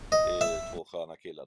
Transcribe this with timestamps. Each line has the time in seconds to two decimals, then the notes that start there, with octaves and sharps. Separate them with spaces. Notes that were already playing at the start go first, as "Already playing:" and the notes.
0.12 D#5
0.41 E5